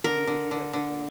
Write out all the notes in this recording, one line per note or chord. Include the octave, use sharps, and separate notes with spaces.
D3 A#4
D3
D3
D3